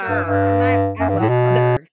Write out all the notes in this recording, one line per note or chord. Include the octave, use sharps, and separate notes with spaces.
G2
G2
F#2
G2
A2
B2